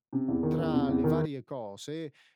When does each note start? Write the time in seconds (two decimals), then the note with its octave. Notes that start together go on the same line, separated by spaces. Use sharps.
0.13 C3
0.28 E2
0.43 D#3
0.58 E2
0.73 C3
0.89 E2
1.04 D#3